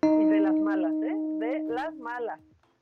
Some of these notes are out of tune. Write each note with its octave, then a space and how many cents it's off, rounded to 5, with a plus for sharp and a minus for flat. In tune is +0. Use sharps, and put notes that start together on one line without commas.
D#4 +0 D#5 +0